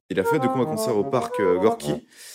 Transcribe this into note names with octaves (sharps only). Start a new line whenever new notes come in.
A#4
C4
D#3
A3
C#3
A#3
B4
F#3
A#3
D2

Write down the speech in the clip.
Il a fait du coup un concert au parc euh, Gorky.